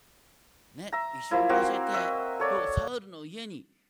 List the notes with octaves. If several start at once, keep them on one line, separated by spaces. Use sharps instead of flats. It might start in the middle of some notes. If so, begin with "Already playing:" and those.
E5 A#5
F3 A#3 E4
A#3 C4 F#4
D#5 E5
A4 C#5 D5